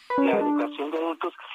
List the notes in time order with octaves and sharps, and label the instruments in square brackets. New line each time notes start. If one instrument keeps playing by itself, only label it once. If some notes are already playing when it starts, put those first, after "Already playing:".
[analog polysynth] B4
C#4
A#4
G#3
D4